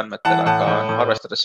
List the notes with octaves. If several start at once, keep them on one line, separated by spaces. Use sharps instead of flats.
E3 F#5 A5
A2 F#5 A5
A2
A2